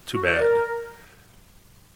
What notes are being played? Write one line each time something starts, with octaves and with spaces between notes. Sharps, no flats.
F#4
A4
D5
A#4